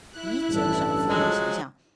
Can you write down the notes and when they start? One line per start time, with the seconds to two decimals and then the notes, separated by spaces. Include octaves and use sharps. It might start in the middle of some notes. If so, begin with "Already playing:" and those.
0.10 E4 F#6
0.49 A1 G2 A4
1.09 F3 F#3 G#3